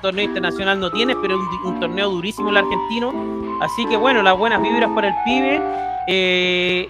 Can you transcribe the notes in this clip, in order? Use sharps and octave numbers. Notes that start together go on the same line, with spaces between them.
B3 E4 G4 G#6
F6
E6
D4 F4 G#4 D#6
D6
D6
C6
B5
A#3 D4 F#4
B3 D4 G4 C6
A#5
A#5
B5
A3 C4 E4 G4
C6
B5
D4 F#4 A4 A5
A5
B5
B5
A#5
A3 C4 E4 G#4 A#5
A5
A5
G#5
F#5
D4 G4 F5
F5
F#5
G5
F#5